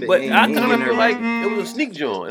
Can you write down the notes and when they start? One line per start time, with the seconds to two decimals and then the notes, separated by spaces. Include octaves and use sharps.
0.24 A3
0.57 A#3
0.90 B3
1.22 A#3